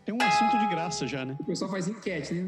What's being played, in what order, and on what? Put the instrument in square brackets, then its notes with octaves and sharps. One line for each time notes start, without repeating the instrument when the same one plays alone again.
[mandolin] G#4 E5 G#5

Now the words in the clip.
Tem um assunto de graça já, né? O pessoal faz enquete, né?